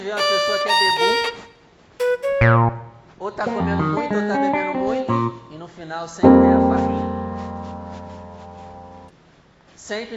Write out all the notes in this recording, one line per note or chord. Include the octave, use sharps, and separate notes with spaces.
D5
A#5
A#4
B4
C#5
A#2
A#3
F2
D#3
D4
G#3
C#4
D4
C4
A#2
F2 G3 A#3 C4